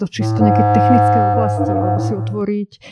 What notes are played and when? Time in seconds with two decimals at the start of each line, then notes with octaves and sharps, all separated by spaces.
0.16 A2
0.40 G#2
1.35 G#2
1.58 G2
1.66 G#2
1.74 G2
1.82 G#2
1.98 A2
2.14 A2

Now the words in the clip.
do čisto nejakej technickej oblasti, alebo si otvoriť